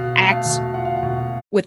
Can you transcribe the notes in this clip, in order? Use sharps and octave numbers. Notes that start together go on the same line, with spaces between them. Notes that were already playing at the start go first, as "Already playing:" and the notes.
Already playing: B2 F5
A3
F5
B2
F4 F#5
F5
F#5
B2